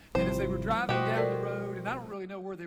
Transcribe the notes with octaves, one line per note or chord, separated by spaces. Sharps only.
G#1 C3 F3 G3 C4 E4 C5
B2 F#4 G4 C5 D#5
A4 A#4 D5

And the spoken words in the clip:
and as they were driving down the road, and I don't really know where they